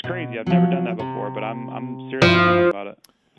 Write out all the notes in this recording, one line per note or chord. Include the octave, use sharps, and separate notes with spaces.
B2
F3 F#3
C3
G2 F3 E4